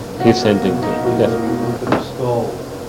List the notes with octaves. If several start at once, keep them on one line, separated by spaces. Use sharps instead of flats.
F#4
A#3
B2
D#4
F#4
A#3
B2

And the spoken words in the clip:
he's hinting to. Especially Yes. when you look at the skull,